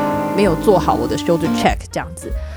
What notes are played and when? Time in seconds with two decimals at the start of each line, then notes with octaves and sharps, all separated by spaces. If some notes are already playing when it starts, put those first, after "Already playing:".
Already playing: G2 D#3 G#3 C4 D4
1.44 F3 A#3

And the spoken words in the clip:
没有做好我的 shoulder check 这样子。